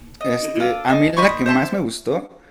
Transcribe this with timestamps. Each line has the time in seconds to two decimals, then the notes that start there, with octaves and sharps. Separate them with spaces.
0.21 D#5
0.60 D4 F4 A4
0.89 D#5 G#5 A5
1.17 C5 D#5 B5 C#6
1.46 C5 E5 A5 C6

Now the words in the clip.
Este, a mí la que más me gustó.